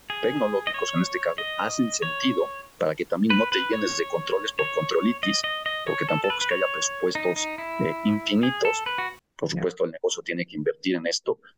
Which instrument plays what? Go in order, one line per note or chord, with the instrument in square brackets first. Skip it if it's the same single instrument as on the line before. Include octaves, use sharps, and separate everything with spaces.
[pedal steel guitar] G#4
D#5
C#5
D#5
C#5
B4
B4
C#5
C#5
D#5
D#5
D#5
C#5
A4
A4
B4
B4
C#5
D#4
D#4
E4
G#4
A4
B4
F#4